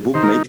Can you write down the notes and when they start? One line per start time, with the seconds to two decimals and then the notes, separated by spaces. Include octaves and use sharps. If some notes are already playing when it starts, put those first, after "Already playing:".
0.14 D#3 C5
0.23 A#4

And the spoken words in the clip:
Bookmate,